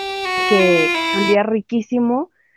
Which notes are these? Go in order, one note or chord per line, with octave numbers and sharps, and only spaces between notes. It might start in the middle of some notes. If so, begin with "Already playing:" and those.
Already playing: G4
F#4
F4
E4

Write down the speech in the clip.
que, que olía riquísimo